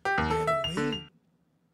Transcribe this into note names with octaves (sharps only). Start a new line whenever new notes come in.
G4
D#2
A4
E5
F7
D3
F7